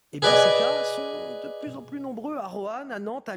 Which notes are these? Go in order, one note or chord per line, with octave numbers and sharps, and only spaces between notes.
G#4 B4 D5 D#5 G#5